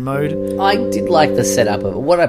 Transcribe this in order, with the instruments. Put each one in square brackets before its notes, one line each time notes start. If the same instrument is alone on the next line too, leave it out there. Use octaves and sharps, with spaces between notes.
[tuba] G2 [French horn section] C5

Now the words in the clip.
mode. i did like the setup of it what i